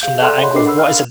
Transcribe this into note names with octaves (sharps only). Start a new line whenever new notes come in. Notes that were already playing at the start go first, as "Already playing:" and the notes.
G#4 F5 G6
A4 D5 E5 C6 F#6
G#4 C#5 D#5 F#5 B5 C6
D4 A4 A#4 D#5 D6 C7
F#5 B5 E6
F5 F6